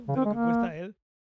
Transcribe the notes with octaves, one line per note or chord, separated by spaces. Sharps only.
C#3
C4
G#3
A#3